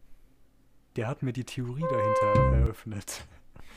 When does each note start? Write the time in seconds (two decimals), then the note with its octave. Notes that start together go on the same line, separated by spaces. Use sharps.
1.83 C5
2.35 C2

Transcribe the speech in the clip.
der hat mir die Theorie dahinter eröffnet.